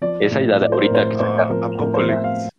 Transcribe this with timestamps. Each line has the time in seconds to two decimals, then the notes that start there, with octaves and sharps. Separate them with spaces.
0.01 F3 D5
0.31 A2
0.61 A2 D5
0.72 C5
0.83 A#4
0.91 A2 C5
1.20 A2 C5
1.49 F3 A#4
1.79 A2 A#4
1.94 C5
2.09 A2 E5
2.24 F5